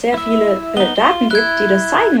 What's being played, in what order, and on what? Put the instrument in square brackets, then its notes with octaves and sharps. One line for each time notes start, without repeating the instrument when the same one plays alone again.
[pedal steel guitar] E4 E5
[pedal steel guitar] B3 D#4 [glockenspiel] G7
[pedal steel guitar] F4
[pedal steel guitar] E4 [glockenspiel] F#6 G#6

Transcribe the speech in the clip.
sehr viele äh, Daten gibt, die das zeigen